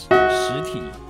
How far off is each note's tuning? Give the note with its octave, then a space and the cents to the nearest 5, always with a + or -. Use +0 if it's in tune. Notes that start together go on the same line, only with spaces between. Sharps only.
F#4 +0 D#5 +40